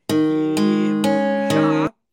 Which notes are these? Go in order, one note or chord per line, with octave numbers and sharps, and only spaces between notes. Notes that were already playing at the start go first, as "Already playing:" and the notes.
D#3
G#3
C#4
D#3